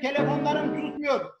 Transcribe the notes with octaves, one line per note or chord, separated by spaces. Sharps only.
D2 D3 A3 C4 D#4
D#3 G3